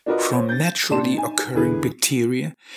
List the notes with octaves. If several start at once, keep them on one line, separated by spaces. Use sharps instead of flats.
D4 F4 F#4 A#4 B4 D#5
C5 C#5
G6 A6
A#2 C4 D4 A5 C6 E7
D#4 G#5
E2 D3 E3 B3 G#4 B4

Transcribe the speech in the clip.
from naturally occurring bacteria